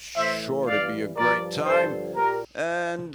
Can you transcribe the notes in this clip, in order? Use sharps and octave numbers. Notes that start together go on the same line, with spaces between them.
A2 E3 C5 E5
G2 E3 D5 F5
G2 F3 A#4 D5
G2 D3 F3 A4 C5
A#2 G4 A#4